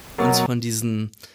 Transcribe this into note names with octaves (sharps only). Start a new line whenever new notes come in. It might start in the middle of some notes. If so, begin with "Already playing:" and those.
B2 F#3 A#3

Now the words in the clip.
uns von diesen,